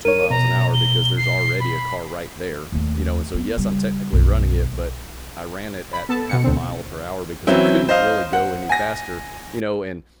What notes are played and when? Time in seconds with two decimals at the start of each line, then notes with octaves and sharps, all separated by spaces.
0.05 A#4 C#5 D#7
0.30 B2 A#5
0.74 G7
1.17 C7
1.60 B5
2.72 D#2 A3
3.34 B3
3.58 C#3 G3
4.13 B1 F#2
5.93 B5
6.09 B3 A4 A5
6.29 B2 C#7
6.44 D2 D3 C4
7.47 E3 F#3 C4 C#4 E4
7.89 C5 D#5 F5
8.33 F#5
8.69 G#5 A#6